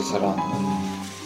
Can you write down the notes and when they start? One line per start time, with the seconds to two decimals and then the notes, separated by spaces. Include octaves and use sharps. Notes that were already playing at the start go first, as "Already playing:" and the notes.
Already playing: A#5 C#6
0.09 F#3
0.23 D#3
0.38 F#3 G#5 B5
0.53 C#3
0.67 F2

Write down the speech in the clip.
sarà? Non,